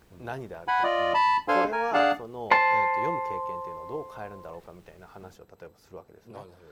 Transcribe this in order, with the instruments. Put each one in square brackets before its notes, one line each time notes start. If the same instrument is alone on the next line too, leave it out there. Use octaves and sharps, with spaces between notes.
[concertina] F#5 G#5 B5
F4 D5 D#5
A5 B5
D4 A4 C5 F5 G#5 C6
A#4 G#5
D4 G#4 D5 F5 F#5 A5
[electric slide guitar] C5 A5